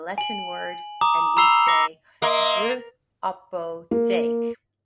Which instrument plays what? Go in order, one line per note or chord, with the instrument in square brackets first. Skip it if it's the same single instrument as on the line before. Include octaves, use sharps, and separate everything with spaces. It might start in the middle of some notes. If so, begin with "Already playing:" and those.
[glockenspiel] G#5 F#7
A#5 D6 D#6
A#5 B5 E6 C7 F7 G7
D6 A#6 C7 C#7
[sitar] A#3 [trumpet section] D#5 E5 C6
[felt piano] A#3